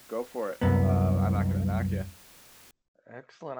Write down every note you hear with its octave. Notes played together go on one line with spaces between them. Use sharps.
C2 F#2 B3